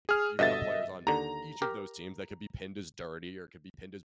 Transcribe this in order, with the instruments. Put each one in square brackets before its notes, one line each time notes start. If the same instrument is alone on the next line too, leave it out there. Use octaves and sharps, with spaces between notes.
[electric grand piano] G#4 F6
[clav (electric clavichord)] G2 B2 D3 [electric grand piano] D#5 E5 A6
[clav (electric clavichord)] D#2 D3 [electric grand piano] A#5
[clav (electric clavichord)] G4 A#4